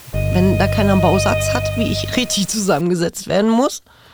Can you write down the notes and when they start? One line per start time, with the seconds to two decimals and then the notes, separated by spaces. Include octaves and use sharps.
0.14 G1 D#5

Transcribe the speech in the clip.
Wenn da keiner einen Bausatz hat, wie ich richtig zusammengesetzt werden muss,